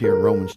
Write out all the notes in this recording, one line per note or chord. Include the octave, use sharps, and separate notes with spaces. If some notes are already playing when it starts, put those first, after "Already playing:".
A#4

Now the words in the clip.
here in Romans